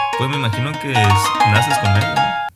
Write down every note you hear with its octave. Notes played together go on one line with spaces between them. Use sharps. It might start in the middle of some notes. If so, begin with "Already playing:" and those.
Already playing: C#5 G#5 C6
A#4
A#4
D#4
D#4
D#4 F#5 A#5
D#6
A#5 C#6
A#4
C6 D#6
D#4
G#5 C6
D#4 F#5 A#5
F5 G#5
D#5
F5
D#4
F5
D#4 F5 G#5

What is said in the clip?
Pues me imagino que es- naces con ello, ¿no?